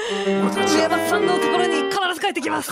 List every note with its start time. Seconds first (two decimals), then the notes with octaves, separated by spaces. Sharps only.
0.08 G3
0.24 G3
0.41 G#2
0.57 G#2 G4
0.73 G#2
0.90 G#2 E4
1.06 G3
1.13 G#4
1.22 D#3 G4
1.39 A#3
1.55 A#3
1.71 C#4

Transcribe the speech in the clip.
俺たちは上松さんのところに必ず帰ってきます。